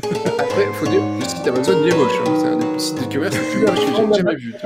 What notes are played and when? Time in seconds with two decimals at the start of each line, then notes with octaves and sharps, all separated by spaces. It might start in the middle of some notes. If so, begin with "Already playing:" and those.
0.03 G#4
0.15 A4
0.26 A#4
0.39 B4
0.50 G#2 C5
0.85 G#2 C#5
1.21 F2 D5
1.44 A4
1.56 C#3
1.67 A#4
1.91 F#3 B4
2.26 D#3
2.61 F#3
2.96 G#2
3.32 D#2 C5
3.67 C#3 G4
3.77 G#4
3.87 G4